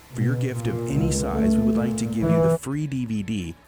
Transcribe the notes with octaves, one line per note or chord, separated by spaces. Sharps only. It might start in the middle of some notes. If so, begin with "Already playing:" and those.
B2
A#2
C#2
A3
A#2
E3